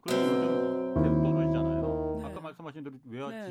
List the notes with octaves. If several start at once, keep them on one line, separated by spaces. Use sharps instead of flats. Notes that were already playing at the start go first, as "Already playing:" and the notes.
F#2 B2 C4
D#2 E4
D#3